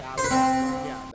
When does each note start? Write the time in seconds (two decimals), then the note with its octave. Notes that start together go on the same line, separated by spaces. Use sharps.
0.18 C5
0.24 B4
0.31 C4